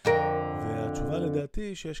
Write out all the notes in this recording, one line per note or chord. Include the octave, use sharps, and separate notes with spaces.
F2 D3 A#4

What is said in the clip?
והתשובה לדעתי שיש